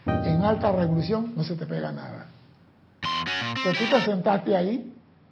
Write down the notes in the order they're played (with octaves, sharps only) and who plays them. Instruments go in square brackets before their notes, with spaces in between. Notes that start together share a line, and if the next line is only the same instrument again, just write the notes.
[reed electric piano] E2 G2 A#2 C#4 D#5 G5
[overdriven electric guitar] E2 C6
C#4 F#4
A#2
C4
E4 G4
A4 A#5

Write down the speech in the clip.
En alta revolución no se te pega nada. Pues tú te sentaste ahí,